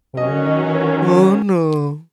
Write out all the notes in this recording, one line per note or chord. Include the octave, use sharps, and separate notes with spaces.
D#3 F#3 C#4 D#5
D#5
C#5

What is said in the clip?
Oh. Ngono.